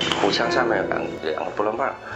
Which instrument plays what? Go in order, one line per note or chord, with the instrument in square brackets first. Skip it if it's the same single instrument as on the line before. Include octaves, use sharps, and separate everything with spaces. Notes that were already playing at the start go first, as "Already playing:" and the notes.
Already playing: [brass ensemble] F2 C3 E3
F3 F4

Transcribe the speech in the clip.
虎枪上面有两两个拨浪棒，